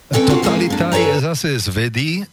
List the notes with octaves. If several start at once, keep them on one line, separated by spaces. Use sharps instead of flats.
C4 C#4 A4 B4 G5
D4 F4 F#4 F5
F3 G#3 A#3 C#4 E4 F5
A#3 D4
A4 B4 C#5 G#5 A#5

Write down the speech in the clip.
totalita je zase z vedy,